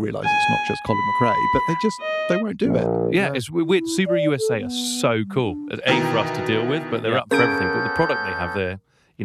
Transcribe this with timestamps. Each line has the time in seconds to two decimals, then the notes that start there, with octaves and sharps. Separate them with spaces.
0.24 G#5
0.89 B5
2.01 D#5
2.65 A#1
3.59 E4
3.78 E4
4.06 D5
4.39 A4
4.58 B3
5.23 G3
5.43 D4
5.88 B2 D#3 E3 E4 G5 A#5
7.31 C#3 B3 C#4 A4 A#4 G6 G#6 D7